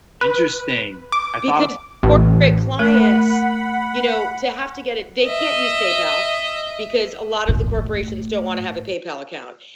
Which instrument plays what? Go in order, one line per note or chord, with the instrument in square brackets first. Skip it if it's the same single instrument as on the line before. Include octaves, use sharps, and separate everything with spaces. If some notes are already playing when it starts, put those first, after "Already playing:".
[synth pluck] B4
D6
A1
[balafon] A3 A#4 [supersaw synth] F#5 B5
[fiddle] D#5 E5
[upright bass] A2